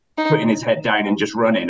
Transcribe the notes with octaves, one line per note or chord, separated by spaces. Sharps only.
D#4